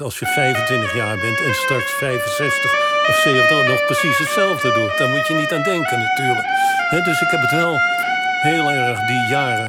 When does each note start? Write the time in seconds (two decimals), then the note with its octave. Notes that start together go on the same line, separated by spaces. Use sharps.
0.24 F#5
0.55 D#5
0.86 C#5
1.18 C#5
1.49 C5
1.80 C#5
2.12 D5
2.43 C#5
2.74 D5
3.05 D#5
3.36 D#5
3.68 D5
3.98 C#5
4.30 D5
4.61 D5
4.92 D#5
5.54 E5
5.86 F#5
6.48 G5
6.79 F5
7.73 F5
8.05 F#5
8.98 F#5